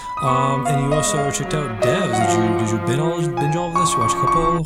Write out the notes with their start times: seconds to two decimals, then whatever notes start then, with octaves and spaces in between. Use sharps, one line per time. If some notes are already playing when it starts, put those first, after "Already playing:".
Already playing: B5
0.17 D#6
0.27 B3 C#6
0.65 B3 F5
0.92 D#5
1.04 G#3
1.17 F5
1.43 F#3
1.82 F#3 D#5
2.13 F#5
2.21 F3 F5
2.60 F3
3.37 G#5
3.75 F3 C#6
4.01 C#6
4.27 C#6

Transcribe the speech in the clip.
Um, and you also checked out Devs. Did you did you binge all binge all of this? You watch a couple?